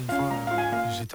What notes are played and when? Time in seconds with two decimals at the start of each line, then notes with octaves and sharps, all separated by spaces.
0.09 C#4 F4 F5
0.31 G#3 A#5
0.47 F4 F5
0.58 G#5
0.72 A#3 F5